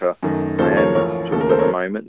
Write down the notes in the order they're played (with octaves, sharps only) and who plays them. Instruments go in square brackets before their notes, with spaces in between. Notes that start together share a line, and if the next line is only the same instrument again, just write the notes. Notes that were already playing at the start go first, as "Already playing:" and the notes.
[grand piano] F#2 D#3 A3
D#2 C#3 F3 A4 C5
A#4 C#5
A1 A2 F3 A#4 C#5
D#2 C#3 A3 A4
A#4
A4 C5
A#4 C#5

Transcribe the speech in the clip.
a, I am sort of at the moment,